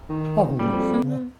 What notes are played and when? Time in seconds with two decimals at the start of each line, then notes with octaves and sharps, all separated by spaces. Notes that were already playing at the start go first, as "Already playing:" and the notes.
0.09 D#3
0.59 F#1 G3
0.73 F2